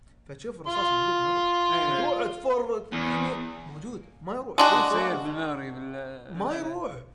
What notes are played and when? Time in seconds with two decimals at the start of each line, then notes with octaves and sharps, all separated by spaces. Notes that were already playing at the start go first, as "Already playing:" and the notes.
0.67 F4 C6
2.92 E2
4.58 G#3 D4 F#4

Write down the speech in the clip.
فتشوف الرصاص موجود ما يروح. إيه. تروح تفر يمين. موجود ما يروح. يتسير سوالف. بال memory بال ما يروح.